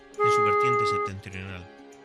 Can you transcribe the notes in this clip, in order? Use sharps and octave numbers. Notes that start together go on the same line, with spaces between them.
G#4